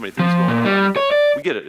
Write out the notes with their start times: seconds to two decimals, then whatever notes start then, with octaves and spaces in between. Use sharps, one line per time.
0.19 F3
0.48 A#2
0.65 G3
0.97 C#5
1.11 D5